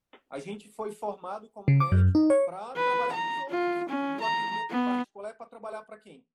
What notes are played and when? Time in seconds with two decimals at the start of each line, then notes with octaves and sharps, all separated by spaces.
1.68 C#3
1.80 D6
1.92 F#2
2.15 D#4
2.30 C#5
2.76 B4
3.12 A#5
3.49 F4
3.89 C#4
4.20 A#5
4.70 B3